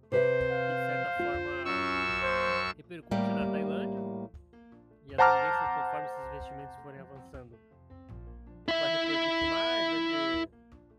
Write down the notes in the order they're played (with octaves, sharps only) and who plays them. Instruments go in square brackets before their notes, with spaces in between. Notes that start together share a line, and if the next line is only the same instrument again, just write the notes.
[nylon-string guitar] C3 B4 E5 [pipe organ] C5
[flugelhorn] F5
[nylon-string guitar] F4
[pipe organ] F#2 C#6 E6 [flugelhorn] C#4
[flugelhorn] C5
[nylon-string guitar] A2 G3 A#3 G4
[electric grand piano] C5 F#5 A5 A#5 D6 F6
[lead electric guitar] E4 E5